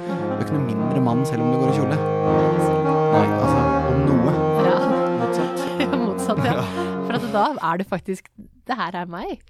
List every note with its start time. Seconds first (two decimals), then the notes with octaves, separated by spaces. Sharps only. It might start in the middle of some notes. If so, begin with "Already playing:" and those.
Already playing: F3
0.09 C#4
0.18 G#2
0.29 C4
0.48 F#2
0.78 D#3
1.07 D#3
1.36 D#3
1.65 G#2
1.95 D#3
2.25 F2
2.55 D#3
2.84 D#3 C#4
3.13 G#2 D#4
3.43 D#2 C#4
3.72 D#2
4.01 F2
4.31 D#3
4.56 A#3
4.60 F3 C4
4.80 C#4
4.89 F3 C4
5.19 F3 A#3
5.39 C4
5.48 F3
5.58 C#4
5.78 F#2 C4
5.98 A#3
6.07 F#2
6.18 C4
6.36 F#2 C#4
6.67 F#2
6.76 F4
6.96 C#3
7.25 C#3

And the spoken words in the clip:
Mm. Du er ikke noe mindre mann selv om du går i kjole. Nei, fy søren. Nei, altså, om noe. Ja, Motsatt. ja, motsatt, ja. For at da er det faktisk Det her er meg.